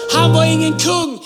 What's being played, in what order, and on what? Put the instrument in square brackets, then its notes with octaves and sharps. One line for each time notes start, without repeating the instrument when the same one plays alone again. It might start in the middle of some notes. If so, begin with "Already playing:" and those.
Already playing: [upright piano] A#4
[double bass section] A#2 G3 C4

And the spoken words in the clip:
Han var ingen kung.